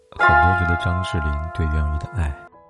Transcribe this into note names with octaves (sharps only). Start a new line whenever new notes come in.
F4 E5 F5 G#5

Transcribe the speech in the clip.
很多人觉得张智霖对袁咏仪的爱，